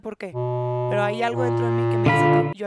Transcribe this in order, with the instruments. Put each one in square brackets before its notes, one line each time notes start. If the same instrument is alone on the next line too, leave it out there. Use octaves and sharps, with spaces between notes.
[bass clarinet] B2
A#2
[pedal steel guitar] D3 F4 B5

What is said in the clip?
por qué. Pero hay algo dentro de mí que me dice que yo